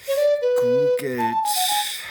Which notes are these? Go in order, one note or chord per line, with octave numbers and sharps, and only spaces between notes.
C#5
D5
B4
A5
A5
G#5
F#5
G#5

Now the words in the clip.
Googelt.